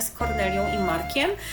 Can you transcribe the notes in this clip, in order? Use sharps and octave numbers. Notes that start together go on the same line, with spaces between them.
D2 F5